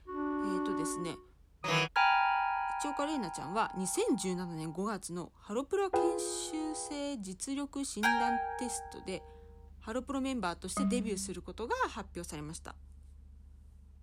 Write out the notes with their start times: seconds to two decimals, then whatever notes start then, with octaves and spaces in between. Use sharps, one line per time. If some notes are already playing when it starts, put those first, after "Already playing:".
0.08 D4 F#4
1.64 D#3 E3 F#3 D#6
1.96 G5 G#5 A#5 B5 F6 G#6
5.93 F4 G#4 B4 G5
8.03 A#4 G5 G#5
10.77 G3